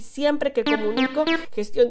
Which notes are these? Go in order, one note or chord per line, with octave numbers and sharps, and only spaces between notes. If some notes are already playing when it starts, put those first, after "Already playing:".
D4
C4
E4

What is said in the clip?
siempre que comunico gestión